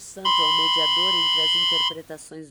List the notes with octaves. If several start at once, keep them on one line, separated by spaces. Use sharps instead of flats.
B5 C6